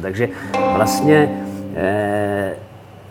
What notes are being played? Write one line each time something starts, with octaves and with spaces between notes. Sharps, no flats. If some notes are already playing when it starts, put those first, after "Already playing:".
C#4
G2
C4
G2